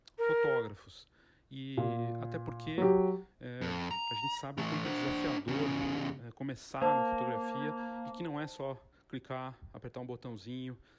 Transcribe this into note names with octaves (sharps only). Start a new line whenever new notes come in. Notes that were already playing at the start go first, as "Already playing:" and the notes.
A#4
A#2
F#3 G4
F2
A#5
E3 A3
D4 C5
E2 C#3
A#3 C5 A5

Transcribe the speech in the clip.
fotógrafos. E até porque uh, a gente sabe o quanto é desafiador uh, começar na fotografia e que não é só clicar, apertar um botãozinho